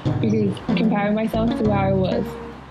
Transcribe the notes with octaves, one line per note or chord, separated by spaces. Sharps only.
G#2 B2 D3 D#3
F3 G3 A3 B3
A1
A#3 C#4
C#2 G#2 C#3 B3
A#3